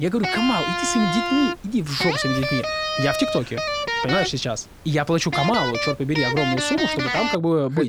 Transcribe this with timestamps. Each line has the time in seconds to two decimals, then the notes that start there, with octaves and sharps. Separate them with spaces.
0.24 F#4
0.35 F4
2.01 F#4
2.15 D#5
2.22 D5
2.43 D5
2.64 D#5
3.58 D#5
3.67 D5
3.88 A#4
4.09 F#4
5.33 F4
5.54 B4
5.75 D5
6.16 A#4
6.37 F4
6.58 D4
6.78 D#4
6.99 D4
7.07 B3
7.15 D4